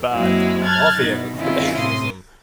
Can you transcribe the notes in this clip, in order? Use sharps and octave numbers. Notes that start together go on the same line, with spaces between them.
F#2 F#3 G#3 A#3 C4 E4
A5 F6 F#6 G#6 A6
B2 D#4 E4
D#3 C4 C#4 E4 F4
A2 C3 C6 D#6